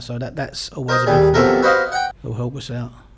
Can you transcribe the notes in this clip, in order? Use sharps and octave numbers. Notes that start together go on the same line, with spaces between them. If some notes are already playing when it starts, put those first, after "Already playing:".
A#4 C5 D#5
D#2 G3 G#4
B1 C3 F3 A3 A4 A#4
F#4 B4 C5 D#5 F5
F#5 G5